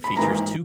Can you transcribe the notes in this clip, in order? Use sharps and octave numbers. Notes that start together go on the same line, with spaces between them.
B5
G#1 G#2 E3 A#3 A#5